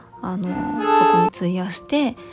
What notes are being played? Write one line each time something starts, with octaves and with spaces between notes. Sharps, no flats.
D4
G#4 A4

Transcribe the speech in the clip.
あのそこに費やして